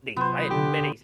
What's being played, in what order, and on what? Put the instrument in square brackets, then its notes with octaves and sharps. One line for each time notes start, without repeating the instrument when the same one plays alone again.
[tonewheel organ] C3 F#3 F4 [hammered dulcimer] B3 C5
[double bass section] D3 [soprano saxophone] G4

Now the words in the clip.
de Israel. Veréis,